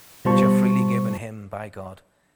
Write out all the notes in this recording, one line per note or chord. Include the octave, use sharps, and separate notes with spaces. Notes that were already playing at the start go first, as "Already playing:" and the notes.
B2 G3 F4 C5 A5 C#6